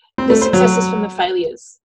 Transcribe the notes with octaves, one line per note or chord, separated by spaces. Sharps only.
C4
A3
C5
F#3